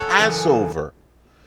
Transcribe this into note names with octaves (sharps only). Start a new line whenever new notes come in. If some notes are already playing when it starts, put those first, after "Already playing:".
Already playing: A4 C#5 F#5
F#2 C#3 E3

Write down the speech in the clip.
Passover,